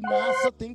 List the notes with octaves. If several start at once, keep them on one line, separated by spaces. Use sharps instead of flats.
C5 F#5 C6